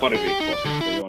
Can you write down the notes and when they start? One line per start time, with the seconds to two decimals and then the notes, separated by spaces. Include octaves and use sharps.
0.16 G#4
0.28 G4
0.40 D#4
0.53 D5
0.65 D3
0.81 E4